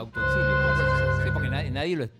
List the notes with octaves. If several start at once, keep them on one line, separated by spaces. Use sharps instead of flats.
C#2 G2 C5 F#6